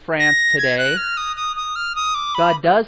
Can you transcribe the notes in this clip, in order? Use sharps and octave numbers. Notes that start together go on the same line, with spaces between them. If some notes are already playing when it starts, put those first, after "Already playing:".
A#6
G#6
F#6
F6
D#6
D#6
D#6
F6
D#6
D6
B5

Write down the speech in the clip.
France today, God does